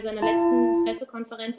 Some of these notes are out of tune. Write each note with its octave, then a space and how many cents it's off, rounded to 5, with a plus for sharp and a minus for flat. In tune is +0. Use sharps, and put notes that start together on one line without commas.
F4 -45 A5 +25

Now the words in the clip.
seiner letzten Pressekonferenz